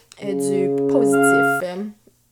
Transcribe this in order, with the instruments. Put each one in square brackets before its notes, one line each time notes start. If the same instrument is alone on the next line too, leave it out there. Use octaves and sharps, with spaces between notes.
[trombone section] C#3
[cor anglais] F5